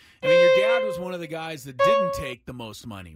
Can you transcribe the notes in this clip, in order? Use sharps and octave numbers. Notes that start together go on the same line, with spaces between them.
C5
C#5